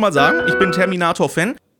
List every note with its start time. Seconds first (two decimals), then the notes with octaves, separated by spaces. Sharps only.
0.17 B3 F#6
0.39 F#6
0.50 F#4
0.61 E6